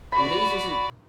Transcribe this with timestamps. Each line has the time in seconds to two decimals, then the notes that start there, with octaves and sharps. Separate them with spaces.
0.12 F#4 D5 B5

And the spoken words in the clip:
你的意思是